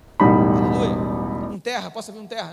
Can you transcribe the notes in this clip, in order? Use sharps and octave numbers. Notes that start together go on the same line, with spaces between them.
E1 A1 G3 D#4 B5